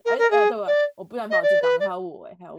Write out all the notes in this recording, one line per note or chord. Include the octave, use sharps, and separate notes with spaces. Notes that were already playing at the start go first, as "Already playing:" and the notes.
A#4
A#4
G#4
D5
D#5
D5
B4
D5